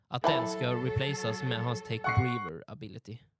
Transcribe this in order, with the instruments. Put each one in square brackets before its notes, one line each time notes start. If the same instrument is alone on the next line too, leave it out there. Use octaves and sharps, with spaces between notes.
[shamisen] E3 E4 A5 [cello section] F#3 A4
[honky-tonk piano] F#5 C#6 C7